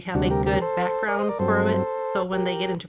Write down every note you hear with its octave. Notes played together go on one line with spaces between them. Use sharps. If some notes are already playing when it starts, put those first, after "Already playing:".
D2 C3 G3 D4 F#4
G4 A#4
G4 A#4
A4 C5
A#4 D5
C5 D#5
A#4 D5
G2 F#3 C4 A4 C5
G4 A#4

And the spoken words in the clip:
have a good background for it. So when they get into